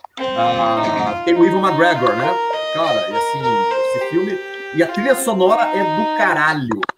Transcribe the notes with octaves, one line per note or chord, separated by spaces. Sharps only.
C4
D#4
F4
D#4
D#4
F4
A#4
D#5
D#5
A#4
A#4
C5
G4
F4
C4
D#4